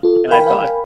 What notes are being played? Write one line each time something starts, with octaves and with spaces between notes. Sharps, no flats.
F4 A4
A#4 F5 G5 G#5 B5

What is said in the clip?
and I, I thought, it.